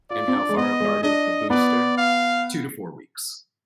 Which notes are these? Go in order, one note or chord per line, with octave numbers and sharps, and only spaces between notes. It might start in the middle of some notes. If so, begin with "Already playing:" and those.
F4 D5
C4
D4
G#3
B3 D#5
G#3
D4 D#5
B3 D5
F5